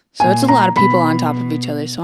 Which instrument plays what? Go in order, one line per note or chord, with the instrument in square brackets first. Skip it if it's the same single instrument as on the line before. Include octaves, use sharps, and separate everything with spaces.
[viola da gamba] A#2 [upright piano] G#5
[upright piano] A#5
[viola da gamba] B2 [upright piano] B5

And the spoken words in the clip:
so it's a lot of people on top of each other so